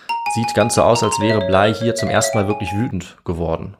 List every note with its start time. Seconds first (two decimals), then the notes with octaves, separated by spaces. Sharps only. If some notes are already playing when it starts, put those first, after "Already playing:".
0.09 A#5
0.26 G#5
0.44 G#5
0.61 G#5
0.78 G#5
0.95 A#5
1.04 C6
1.13 A#5
1.21 C#5
1.29 E5
1.41 C#5
1.53 C5
1.64 A#4
1.81 C#5
1.99 E5
2.07 F5
2.16 C#5
2.24 E5
2.33 G5
2.50 G#5
2.67 G#5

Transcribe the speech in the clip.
sieht ganz so aus, als wäre Blei hier zum ersten Mal wirklich wütend geworden.